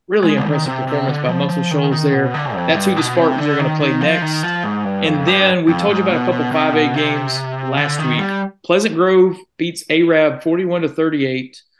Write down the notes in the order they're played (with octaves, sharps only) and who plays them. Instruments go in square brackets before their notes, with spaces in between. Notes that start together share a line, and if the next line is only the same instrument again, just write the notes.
[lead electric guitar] G#3
D3
D#3
C3
C3
D3
F3
F3
D#3
D#3
B2
D3
F2
G2
B2
C3
D3
D#3
D#3
F3
D#3
F3
G#2
G2
F2
G2
F2
G#2
B2
B2
C3
B2
C3
D3
D#3
G3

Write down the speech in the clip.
Really impressive performance by Muscle Shoals there. That's who the Spartans are going to play next. And then we told you about a couple 5A games last week. Pleasant Grove beats Arab 41 to 38